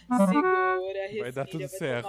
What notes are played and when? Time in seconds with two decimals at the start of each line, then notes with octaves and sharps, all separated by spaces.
0.10 B3
0.18 G3
0.26 F#3
0.34 D4
0.41 F#4